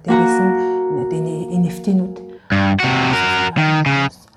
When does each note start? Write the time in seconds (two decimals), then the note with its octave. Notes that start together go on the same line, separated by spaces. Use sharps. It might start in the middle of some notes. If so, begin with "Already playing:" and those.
0.08 A#3 F#4 A#5
2.52 G2
2.80 C3 F#4
3.13 F#4 A#4
3.57 D#3
3.86 C#3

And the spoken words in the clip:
Дээрээс нь NFT-нүүд бол одоо 9 сарын 27-оноос